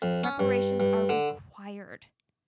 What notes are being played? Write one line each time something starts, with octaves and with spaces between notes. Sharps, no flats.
F2
C#4
G2
G2
D3